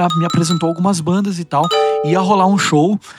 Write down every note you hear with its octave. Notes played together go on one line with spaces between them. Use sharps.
D#6
E6
E6
D#6
A4 D5 G5 E6